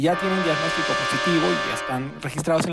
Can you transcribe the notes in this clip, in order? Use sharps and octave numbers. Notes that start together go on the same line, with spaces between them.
D4 D#4 F4 G4 C#5 D5